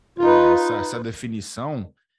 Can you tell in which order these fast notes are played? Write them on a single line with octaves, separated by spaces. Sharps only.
F4 D#4 B4